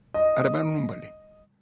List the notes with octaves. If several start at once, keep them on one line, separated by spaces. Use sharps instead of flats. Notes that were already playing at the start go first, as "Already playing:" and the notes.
D#5